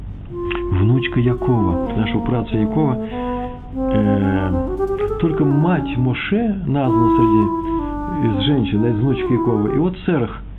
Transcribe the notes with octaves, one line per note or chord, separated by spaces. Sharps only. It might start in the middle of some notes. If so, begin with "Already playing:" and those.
F4
F4
F#4
F#4
E4
C4
A#3
A3
B3
C4
C4
C#4
D4
C4
F#4
G4
G4
G#4
A4
G#4
G4
F#4
D#4
D4
C#4
D4
E4
F4
E4
E4
D4
C4
C#4
D#4
G4
F#4
F4
E4
F#4
G#4
G4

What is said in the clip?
внучка Якова, нашего праца Якова, э, только мать Моше названа среди из женщин, да, из внучек Якова. И вот Серах,